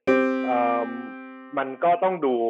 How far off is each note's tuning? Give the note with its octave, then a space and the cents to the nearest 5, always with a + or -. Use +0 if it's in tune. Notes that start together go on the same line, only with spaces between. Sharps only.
C4 +0 G4 +0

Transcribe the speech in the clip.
เอ่อมันก็ต้องดู